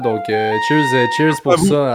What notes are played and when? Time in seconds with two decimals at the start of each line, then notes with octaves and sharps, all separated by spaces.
0.01 G5
0.11 F5
0.31 G5
0.51 A#5